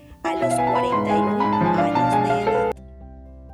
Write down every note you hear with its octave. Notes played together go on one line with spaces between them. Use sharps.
E4 G#5
B2 E5
F5
B3 G#5
A5
B3 B5
G#2 C6
G#3 G#5
G#3
G#2 B5
A5
F3 G#5
D4 F5
B2 A5
G#3 G#5
G#3 F5
A4
B4